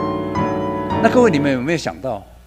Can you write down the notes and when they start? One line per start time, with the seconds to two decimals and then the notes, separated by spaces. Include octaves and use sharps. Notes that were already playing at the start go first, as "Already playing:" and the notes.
Already playing: G2 D#3 F#3 A3 C6
0.35 G2 D#3 F#3 A3 B5
0.90 G2 D#3 F#3 A3 A#5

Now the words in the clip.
那各位，你们有没有想到，